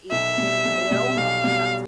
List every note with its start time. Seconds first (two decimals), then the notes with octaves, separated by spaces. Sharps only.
0.11 B1 E5
0.38 B2 G3
0.65 B1
0.91 B2 G3
1.17 B1 F5
1.44 B2 G3